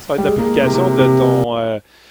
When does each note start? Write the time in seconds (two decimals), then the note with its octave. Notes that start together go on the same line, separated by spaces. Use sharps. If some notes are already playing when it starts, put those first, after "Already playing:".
0.18 G3
0.27 G#3
0.38 A#3
0.63 C3
0.74 C3
0.99 C3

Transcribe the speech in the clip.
Ça va être la publication de ton euh,